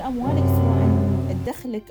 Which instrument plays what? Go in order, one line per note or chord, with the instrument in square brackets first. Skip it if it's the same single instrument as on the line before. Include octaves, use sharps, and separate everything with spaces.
[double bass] F#2 C3